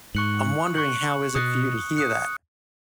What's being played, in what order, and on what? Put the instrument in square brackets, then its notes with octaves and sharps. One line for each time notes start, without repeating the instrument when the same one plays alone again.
[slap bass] G#2 [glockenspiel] C#6 F#6 C#7 F#7
[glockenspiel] C#6 F#6 C#7 F#7
[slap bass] B2 [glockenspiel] D#6 F#6 C#7
[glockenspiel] D#6 F#6 C#7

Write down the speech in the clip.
I'm wondering how is it for you to hear that?